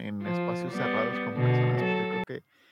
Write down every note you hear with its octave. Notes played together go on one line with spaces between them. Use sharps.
F3
G3 B3
B2 D3
F#3 A4